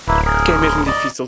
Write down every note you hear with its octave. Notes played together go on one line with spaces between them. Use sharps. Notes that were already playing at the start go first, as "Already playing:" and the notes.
D1 A#3 E4 B4
G#4 A#4
D5 D#5